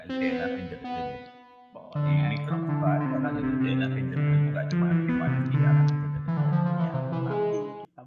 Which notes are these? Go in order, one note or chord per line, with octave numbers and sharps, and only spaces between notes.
C4
C4
B3
B3
D3
E3
D3
D3
D3
C3
D3
C3
C3
D3
F3
E3
B3
C3
D3
E3
D3
F3
F3
E3
C3
E3
G#3